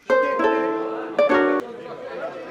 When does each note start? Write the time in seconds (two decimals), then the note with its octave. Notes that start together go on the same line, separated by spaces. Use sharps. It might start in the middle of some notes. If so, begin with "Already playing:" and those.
0.10 C5
0.39 E4 A4
1.19 D5
1.29 D4 F#4 A#4 C#5